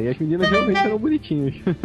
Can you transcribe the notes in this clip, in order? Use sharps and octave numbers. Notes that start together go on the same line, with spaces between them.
G3 D#5
D5
G#3
G#3 G4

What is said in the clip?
E as meninas realmente eram bonitinhas.